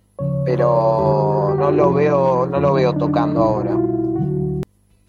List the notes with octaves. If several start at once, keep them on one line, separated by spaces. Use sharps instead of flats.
D#2 C#3 F3 C#5
C#5
F2 D3 G3 G4
F#4
G4
F#4
F4
C2 C3 F3 E4
F2 D3 F#3 F4
D#4
D4
D#4
C2 B2 G3 E4
F#4
F4
E4
F4
D2 D3 F#3 F#4